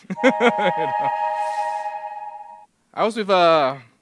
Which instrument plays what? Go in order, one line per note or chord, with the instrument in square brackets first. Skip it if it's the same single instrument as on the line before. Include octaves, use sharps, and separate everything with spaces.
[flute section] D#5 G#5 A#5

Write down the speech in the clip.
you know. I was with uh,